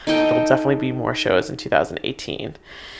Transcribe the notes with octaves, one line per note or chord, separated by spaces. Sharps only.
D#4 A4 D#5 G5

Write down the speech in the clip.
there'll definitely be more shows in 2018.